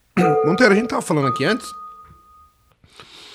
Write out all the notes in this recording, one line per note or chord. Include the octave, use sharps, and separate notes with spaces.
A4 B4 F#5
D#6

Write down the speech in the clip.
Monteiro, a gente tava falando aqui antes